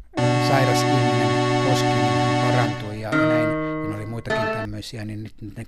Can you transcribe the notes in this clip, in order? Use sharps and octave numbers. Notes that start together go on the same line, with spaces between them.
B2 D4 F#4
D#3
A3